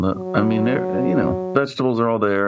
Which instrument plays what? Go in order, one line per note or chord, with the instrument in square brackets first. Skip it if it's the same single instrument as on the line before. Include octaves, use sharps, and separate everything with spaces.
[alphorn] F#3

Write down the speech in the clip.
The, I mean. You know, vegetables are all there.